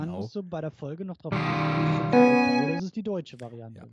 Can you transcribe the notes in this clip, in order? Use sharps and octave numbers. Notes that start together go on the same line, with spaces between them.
B1 D#3 G3 F4
B3 C#4 G#5